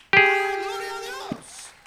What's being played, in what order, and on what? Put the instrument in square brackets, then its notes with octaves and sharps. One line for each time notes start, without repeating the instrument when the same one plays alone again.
[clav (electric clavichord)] G4 G#4